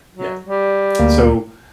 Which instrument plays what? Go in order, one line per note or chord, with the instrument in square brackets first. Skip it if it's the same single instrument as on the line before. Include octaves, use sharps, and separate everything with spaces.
[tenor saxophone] F#3
G3
[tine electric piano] D2 A#3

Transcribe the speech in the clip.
Yeah. So